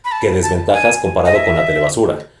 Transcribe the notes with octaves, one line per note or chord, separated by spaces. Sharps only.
B5
A5
A5
G#5
D#5
E5